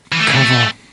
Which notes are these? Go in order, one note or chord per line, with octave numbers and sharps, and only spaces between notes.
E3
A3
C#3
A3